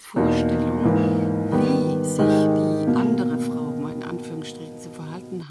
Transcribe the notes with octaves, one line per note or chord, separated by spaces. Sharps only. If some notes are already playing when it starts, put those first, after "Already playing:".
E2 B2 A#3 D#4
G#2 E3 A#3
D#3 G3 B3 G4
G#2 D#3 G#3 D#4 G4
B2 A#3